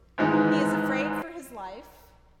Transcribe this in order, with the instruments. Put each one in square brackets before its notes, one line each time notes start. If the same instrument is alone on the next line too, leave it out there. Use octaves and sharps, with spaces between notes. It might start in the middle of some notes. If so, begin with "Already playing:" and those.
[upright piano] G#1 G#2 E3 G#3 D#4